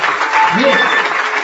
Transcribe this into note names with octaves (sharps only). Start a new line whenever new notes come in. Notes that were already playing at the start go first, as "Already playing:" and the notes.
A5
A6